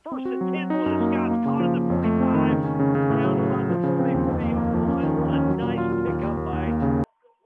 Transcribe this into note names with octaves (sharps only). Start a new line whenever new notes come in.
C4
F#4
F#3
F#4
D#4
F#2
A#3
D#4
A#3
C#3
F3
F3
F2
A3
C4
D#3
C#3
C#4
C#3
C#3
A2
F#3
A2
A2
F3
C#3
C4
D#2
F2
A#3
A#3
F3
C#4
D#3
D#2
C#4
F#3
A#2
F4
F4
D#2
D#2
D#2
D#2
A#3
C#3